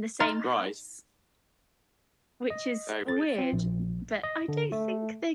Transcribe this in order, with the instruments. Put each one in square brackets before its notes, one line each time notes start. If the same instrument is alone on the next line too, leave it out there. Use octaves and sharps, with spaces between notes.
[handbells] D#4 D#5 A#5 C6 F6 A6
[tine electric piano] D#5
A6
C4
A#1
D#5
D3
A3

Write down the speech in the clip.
the same right. house, which is weird. weird. But I don't think they